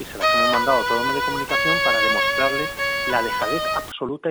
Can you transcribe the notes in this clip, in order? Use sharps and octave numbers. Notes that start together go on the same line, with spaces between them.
D#5
B4
C#5
C#5
B4
D#5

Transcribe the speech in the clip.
y se las hemos mandado a todo el medio de comunicación para demostrarles la dejadez absoluta